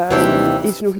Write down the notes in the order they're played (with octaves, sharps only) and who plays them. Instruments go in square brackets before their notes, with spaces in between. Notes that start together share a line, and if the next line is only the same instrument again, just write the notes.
[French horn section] D#2 C3 C5 [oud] E3 G3 D4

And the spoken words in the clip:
um, iets nog